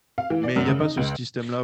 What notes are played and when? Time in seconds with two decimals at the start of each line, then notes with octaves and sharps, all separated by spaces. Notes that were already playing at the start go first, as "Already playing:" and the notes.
0.18 F5
0.30 E3
0.44 D5
0.56 F#2
0.68 C#3
0.80 D#4
0.97 C#2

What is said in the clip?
Mais il n'y a pas ce système-là.